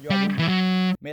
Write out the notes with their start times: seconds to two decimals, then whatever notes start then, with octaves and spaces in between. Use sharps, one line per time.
0.10 G3
0.39 E3
0.48 F#3